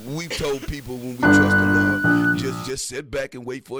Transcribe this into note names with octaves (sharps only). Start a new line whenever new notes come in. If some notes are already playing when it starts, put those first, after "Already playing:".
G1 D4 F#6
A#1